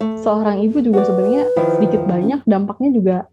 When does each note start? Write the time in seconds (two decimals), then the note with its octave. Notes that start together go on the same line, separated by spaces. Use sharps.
0.01 A3
0.93 F#4 B4 D5
1.56 D#3 F3 E4
2.22 C#4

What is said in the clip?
seorang ibu juga sebenarnya sedikit banyak dampaknya juga